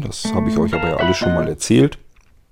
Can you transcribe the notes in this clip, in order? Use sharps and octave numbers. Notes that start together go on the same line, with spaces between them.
A3
A#4 F5 A5 A#5
E5 F#5 B5
A#3 F4 D#5 F#5 F#6